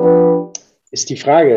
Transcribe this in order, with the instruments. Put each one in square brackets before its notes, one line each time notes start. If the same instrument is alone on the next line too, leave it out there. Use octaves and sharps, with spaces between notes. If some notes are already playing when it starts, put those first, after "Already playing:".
Already playing: [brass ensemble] F3 B3 D4 G4 B4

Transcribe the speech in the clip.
Ist die Frage.